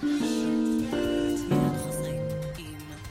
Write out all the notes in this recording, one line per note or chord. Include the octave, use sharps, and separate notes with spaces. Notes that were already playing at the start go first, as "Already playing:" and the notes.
D4
A#3 D#4 A4 B4
D4 F4 G4 A#4
D3 F#3 G#3 B3 C#4 D4
D#3 C5